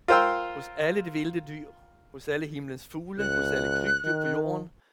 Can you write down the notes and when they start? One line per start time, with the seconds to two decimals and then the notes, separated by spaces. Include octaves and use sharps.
0.08 F4 A#4 C5 G5 E6
3.18 C#2 F#6
4.04 D#3